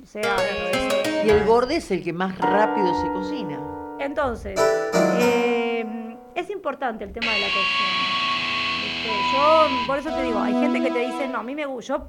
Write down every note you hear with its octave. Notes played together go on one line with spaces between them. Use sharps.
A#3
C#5
C4
C#5
D#4
C#3
D3 A#4 B4
D4 E4 G4 A4 B4
D#3 F#3 G#3 D4 E4 F4
B3 C#4 A#4 C5
E2 C#5
C#6
B5
B3 E4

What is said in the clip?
O sea, Claro, eso- eh, Y el borde es el que más rápido se cocina. entonces, Eh, es importante el tema de la cocción. ¿Viste? Yo, por eso te digo, hay gente que te dice, no, a mí me yo